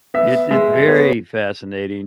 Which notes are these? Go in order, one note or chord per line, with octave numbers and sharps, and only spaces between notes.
B3 E5
G#3 E5
B3 C#5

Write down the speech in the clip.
It, it's very fascinating.